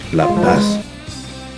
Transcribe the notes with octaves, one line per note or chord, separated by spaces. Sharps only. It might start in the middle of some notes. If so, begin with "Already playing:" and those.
F4
G#3
F3
B4
G#3